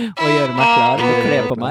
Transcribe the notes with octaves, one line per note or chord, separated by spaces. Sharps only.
E4
A#3
B3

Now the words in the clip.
og gjøre meg klar til å kle på klar.